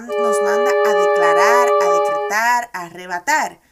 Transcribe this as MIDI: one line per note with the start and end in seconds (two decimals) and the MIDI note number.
0.10 2.30 68
0.10 2.30 74